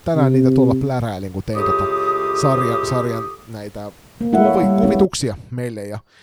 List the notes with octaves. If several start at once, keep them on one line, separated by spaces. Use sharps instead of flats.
C3
C#2 A2 G4 A4 D6 D#6
A#3
A3 E4 E5 F#5
C#5
G3
A3 B3 C#4 E4 C#5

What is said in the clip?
Tänään niitä tuolla pläräilin, kun tein tota sarjan, sarjan näitä kuvi, kuvituksia meille ja